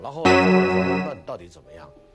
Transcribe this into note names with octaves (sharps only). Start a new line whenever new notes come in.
F#2 F#3 B6 D#7 E7